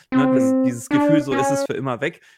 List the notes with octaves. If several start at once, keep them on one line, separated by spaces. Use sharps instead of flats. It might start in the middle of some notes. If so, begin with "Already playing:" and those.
C4
D4
C#4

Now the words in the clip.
Ne? Das, Hm. Dieses Gefühl, so ist es für immer weg,